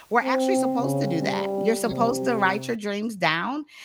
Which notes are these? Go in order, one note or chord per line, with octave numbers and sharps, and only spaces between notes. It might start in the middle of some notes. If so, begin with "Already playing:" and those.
C4
C#3
G3
C3